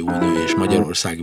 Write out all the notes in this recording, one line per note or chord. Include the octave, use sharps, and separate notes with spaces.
F2
E4
B4
E4
G#2